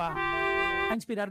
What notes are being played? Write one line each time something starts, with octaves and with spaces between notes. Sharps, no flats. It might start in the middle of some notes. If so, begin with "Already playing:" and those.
F#4
D3 F4 G4
A3
F3
B2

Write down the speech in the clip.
a, a, inspirar